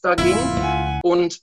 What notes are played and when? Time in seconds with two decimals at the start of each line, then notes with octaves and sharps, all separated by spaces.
0.18 D1 F2 A#3 E4 F4
0.60 C#2 F#5 G#5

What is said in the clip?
da ging. Und